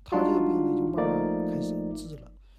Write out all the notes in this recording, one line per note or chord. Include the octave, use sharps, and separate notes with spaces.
G3 G#3 D4 D#4 F4 F#4
F3 A3 A#3 D#4 D5